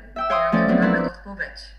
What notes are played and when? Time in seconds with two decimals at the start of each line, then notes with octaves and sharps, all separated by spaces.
0.16 E5 G5 E6
0.30 C#5 F5 G5 C6 C#6 D#6
0.52 F3 A3 C#4 D5
0.68 F3 F#3 B3 C4 D4
0.82 F3 C4 E4 A#4 B4